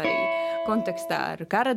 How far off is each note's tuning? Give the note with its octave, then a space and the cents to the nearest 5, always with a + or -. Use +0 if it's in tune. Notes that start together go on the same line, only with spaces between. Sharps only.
E4 +15 C#5 +0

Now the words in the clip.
arī kontekstā ar kara